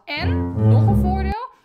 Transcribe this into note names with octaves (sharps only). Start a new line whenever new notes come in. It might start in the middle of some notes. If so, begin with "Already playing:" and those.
F2
A2
C#2